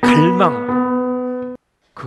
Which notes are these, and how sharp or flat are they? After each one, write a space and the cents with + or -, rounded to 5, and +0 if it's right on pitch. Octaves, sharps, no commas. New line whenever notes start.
B3 -20
B3 +25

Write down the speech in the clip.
갈망, 그